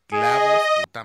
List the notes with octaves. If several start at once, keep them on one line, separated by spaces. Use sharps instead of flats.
G#4 D#5